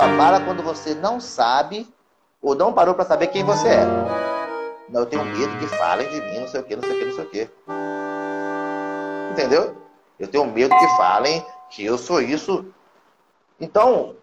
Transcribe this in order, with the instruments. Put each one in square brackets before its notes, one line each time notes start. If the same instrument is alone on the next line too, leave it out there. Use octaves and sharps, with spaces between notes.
[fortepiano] G2 D3 G4 A#4 D6
[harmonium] F#3 C#4
D3 B4
D#3 D4 D#4 B4 A5
F#2 A#2 F3 G3 A#3
C#4 E4 B4 D#5 G#5
A#4
[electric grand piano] G#2
D#5
G4
[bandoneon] E3 D4 G4
[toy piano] F#5 C6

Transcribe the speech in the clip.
abala quando você não sabe ou não parou para saber quem você é. Não, eu tenho medo que falem de mim, não sei o que, não sei o que, não sei o que. Entendeu? Eu tenho medo que falem que eu sou isso. Então,